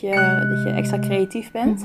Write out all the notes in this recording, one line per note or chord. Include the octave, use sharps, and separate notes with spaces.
C3 G#3 F#6 C#7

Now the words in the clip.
je, dat je extra creatief bent.